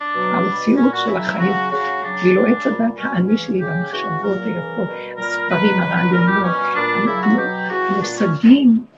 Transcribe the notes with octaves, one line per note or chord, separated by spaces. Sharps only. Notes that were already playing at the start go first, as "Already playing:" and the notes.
Already playing: D4
B2 F#3
B2 G3
A#2 G3 C#4
F#4
C#3 F#3 E4
C#3 F#3 F#4
C#3 G3 F#4
C#3 F#3 D4
C#3 G3
A#2 G3
B2 G3 C#4
C#3 E3 G3 C#4
C#3 G3 G4
C#3 E3 G3 F#4
A#2 F#3 A#4
C#3 E3 G3
B2 G3
A#2 G3 A#4
B2 F#3 B4
B2 F#3 B4
B4
A#2 G3 A#4
G4
B2 G3 C#4
A#2 G3 D4
C#3 F#3 E4
F#4
B2 F#3 G4
C#3 E3 G3 F#4
A#2 G3 D4
C#4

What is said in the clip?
המציאות של החיים. ואילו עץ הדת האני שלי והמחשבות היפות, הספרים, הרעיונות, המושגים,